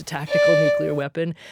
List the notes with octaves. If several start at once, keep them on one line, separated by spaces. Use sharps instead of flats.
D5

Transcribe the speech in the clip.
a tactical nuclear weapon